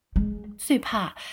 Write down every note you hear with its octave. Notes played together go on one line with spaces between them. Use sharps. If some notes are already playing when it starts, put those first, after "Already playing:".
G#3